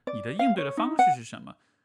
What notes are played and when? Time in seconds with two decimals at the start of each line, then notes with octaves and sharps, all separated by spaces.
0.07 D5
0.39 F5
0.58 C#5
0.77 D#4
0.99 F#5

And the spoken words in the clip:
你的应对的方式是什么？